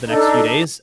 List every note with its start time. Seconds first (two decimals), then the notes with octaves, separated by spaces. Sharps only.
0.05 D#4
0.08 A4
0.11 D4